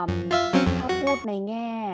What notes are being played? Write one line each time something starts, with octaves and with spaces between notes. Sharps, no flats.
F#2
F4 E5 F5
F#3 C4 C#4
F2
F#4
C#6